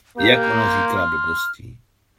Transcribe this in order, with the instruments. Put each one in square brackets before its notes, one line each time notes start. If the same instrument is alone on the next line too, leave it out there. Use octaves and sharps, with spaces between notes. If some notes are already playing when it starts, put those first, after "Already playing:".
[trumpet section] A#3 [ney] G4 [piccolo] G6
[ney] C6
[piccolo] F6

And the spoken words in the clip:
jak ona říkala, blbostí.